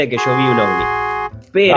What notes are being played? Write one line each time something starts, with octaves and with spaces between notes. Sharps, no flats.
F#4 G#4 G#5 C6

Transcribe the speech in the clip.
de que yo vi un ovni. Pero...